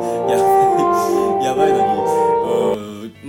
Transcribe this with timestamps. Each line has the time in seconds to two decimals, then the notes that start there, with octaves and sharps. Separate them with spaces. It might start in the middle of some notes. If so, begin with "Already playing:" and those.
Already playing: A#2 F3
0.23 G4
0.67 A2 G3 F4
1.11 G4
1.54 A2 E3 G3 G4
1.98 A#4
2.42 A2 E3 G3 A4